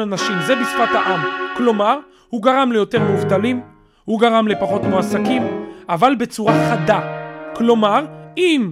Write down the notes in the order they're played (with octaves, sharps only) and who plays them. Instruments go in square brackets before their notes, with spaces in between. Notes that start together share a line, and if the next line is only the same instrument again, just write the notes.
[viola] C#4 F#4
[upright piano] G#2 A#3 G#4 [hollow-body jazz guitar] D#3 G3
[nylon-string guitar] D4 F5
E3 F#3 A#3
E3 G#3 B3 C#4 F4
G#3 B3 C5
G3 C4 E4 F4 G5
E3 F#3 G#3 E4 G#4
[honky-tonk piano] D#3 D4 D#4 F4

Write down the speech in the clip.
אנשים, זה בשפת העם. כלומר, הוא גרם ליותר מובטלים, הוא גרם לפחות מועסקים, אבל בצורה חדה. כלומר, אם